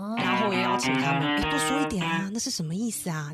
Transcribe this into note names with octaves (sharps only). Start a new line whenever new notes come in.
C3
B2
B2
C3
C#3
D3
D#3
E3